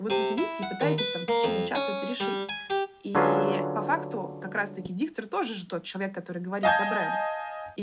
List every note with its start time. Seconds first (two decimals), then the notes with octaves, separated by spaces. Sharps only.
0.10 C3
0.38 E4
0.63 F#5
0.81 D#2
0.98 B4
1.28 A#3
1.44 F2
1.75 C#4
2.20 G3
2.49 G#5
2.70 G4
3.15 D3 F#3 C#4 F4 G#4 B4
6.63 D#5 F5 G#5 A5 G6 G#6